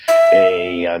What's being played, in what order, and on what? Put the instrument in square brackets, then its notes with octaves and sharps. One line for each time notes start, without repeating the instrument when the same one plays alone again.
[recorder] E5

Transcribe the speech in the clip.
Eh,